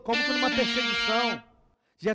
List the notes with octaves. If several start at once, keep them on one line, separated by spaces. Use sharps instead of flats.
D4
A#3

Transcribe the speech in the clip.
como que numa perseguição. Já